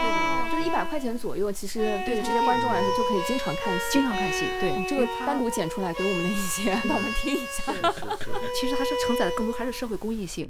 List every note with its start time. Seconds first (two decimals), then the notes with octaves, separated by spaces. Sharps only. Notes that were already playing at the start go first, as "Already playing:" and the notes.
Already playing: E4
0.39 E4
1.78 F#4
2.25 A#4
2.71 B4
3.17 C#5
3.64 A#4
4.11 F#4
4.56 F#4
5.03 A#4
5.49 B4
5.96 C#5
6.42 C#5
8.28 B4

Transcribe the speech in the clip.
对对对就是一百块钱左右，其实对于这些观众来说就可以经常看戏。经常看戏，对哦这个他单独剪出来给我们的一些， 让我们听一下。是是， 其实它是承载的更多还是社会公益性。